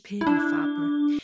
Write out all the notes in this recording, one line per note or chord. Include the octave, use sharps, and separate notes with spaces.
E4
D4